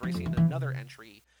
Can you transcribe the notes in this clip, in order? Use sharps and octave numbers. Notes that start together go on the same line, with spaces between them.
F3
F2
E3
E3
C3